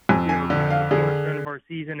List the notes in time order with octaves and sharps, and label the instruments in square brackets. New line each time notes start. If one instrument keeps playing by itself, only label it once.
[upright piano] F2 G#5
G#5
D3
F5
D3 G#4